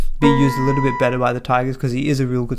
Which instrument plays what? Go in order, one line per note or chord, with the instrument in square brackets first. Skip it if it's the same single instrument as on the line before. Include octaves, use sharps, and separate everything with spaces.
[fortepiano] A#3 [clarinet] B5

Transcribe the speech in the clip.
be used a little bit better by the Tigers because he is a real good